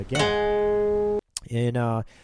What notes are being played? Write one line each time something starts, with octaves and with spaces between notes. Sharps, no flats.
G#3 F#5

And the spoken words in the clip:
again. In uh,